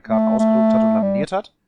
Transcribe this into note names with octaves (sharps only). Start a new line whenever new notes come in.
A3
A3
G3